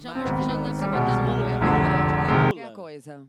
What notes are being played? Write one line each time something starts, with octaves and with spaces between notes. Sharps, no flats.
C4
G#1 G#2 D#3 B3
G3
C2 B2 G#3
F1 F2 D3
C3 D#3 G#3